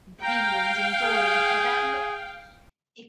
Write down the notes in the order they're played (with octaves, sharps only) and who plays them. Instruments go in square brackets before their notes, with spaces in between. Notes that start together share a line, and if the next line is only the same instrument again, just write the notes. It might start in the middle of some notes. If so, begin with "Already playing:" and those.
[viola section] F5 G5 [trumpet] A#5
[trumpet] G#4